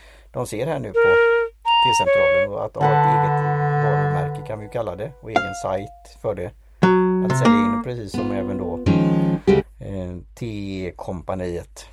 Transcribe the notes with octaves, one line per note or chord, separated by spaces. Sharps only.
A#4
A#5
C#5
D3 B4 F#5 A5
F5
F#3
C3
A#3
B3 F4
D#3 F3 G#3 C#4 D#4
D2 C#3 G#3 F#4 G4